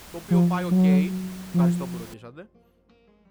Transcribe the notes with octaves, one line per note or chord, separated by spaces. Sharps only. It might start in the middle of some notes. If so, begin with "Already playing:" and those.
F3
F#3
F3